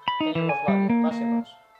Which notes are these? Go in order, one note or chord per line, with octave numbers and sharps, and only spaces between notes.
B5
D#4
E3
G#5
G3
A#3
A#3